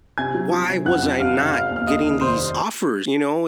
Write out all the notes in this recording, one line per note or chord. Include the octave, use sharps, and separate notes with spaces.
C3 G#5 G#6
F#3
F#3
C3
F2 F#5 F#6
F2
F2 F5 F6
C3
F1 F5 F6
D#2
F6
D#2 D#5 D#6
D#3
F1 C5 C6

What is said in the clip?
why was I not getting these offers, you know?